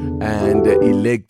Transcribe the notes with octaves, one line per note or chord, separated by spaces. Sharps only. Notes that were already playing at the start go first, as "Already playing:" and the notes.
Already playing: E2 D3 D4
E4 G4
F#4 A4
G4 B4
B3 D4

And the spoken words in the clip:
and elect